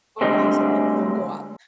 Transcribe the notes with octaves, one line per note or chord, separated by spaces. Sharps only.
D2 D3 G3 G#3 C4